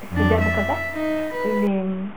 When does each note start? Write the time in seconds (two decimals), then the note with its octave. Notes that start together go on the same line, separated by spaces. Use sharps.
0.11 F2 D4
0.41 E5
0.93 D#4
1.33 B4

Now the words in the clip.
себя доказать или